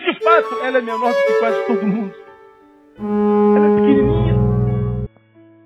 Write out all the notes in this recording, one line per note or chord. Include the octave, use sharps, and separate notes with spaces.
A4
C#6
B5
C#5
A4
G4
G#3
B1 G#2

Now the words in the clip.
de fato ela é menor do que quase todo mundo. Ela é pequenininha.